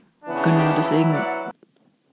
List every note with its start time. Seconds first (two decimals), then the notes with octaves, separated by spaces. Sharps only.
0.24 C#3 E3 B3 D4
0.53 G4
0.83 F#3 B3 E4
1.12 D5 F#5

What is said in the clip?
genau, deswegen,